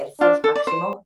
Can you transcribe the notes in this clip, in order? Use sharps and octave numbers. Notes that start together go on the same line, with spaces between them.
D4 F4
A4
D5
C5